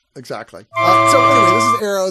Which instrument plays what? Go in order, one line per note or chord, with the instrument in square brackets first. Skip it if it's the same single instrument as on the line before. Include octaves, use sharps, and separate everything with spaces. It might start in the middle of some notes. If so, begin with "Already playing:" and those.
[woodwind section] A2 E5 C6 D6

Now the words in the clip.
exactly. Uh, so anyway, this is Arrow.